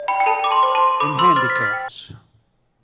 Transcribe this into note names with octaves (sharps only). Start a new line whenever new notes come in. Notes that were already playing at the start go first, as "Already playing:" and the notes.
Already playing: D5
G5 B5
G5
A4 A5
D6
A5 C6
C5
A5 C6
A4 B5 D6
C6 E6
C5 F6 A6
B6
F6 A6
G5